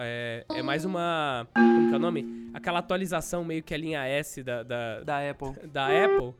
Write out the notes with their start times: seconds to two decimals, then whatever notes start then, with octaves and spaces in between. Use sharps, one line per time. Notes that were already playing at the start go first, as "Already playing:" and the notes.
0.50 D#4
1.56 A#3 F4
5.87 G4